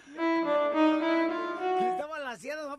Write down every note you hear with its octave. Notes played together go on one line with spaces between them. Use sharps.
E4
D4
D#4
E4
F4
F#4